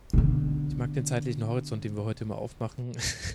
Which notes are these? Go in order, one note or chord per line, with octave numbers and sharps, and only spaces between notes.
B2 D3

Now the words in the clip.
Ich mag den zeitlichen Horizont, den wir heute mal aufmachen.